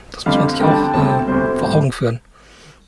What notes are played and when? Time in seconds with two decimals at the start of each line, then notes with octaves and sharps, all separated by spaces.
0.26 F2 D3 G3 F5
0.59 F2 D3 G3 G5
0.71 A5
0.82 G5
0.93 D2 C3 G3 A5
1.05 G5
1.27 D2 C3 G3 C5
1.61 A2 G3